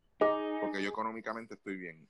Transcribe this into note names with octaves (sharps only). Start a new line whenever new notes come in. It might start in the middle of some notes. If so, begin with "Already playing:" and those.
D#4 G#4 D#5 D6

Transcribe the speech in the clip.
porque yo económicamente estoy bien.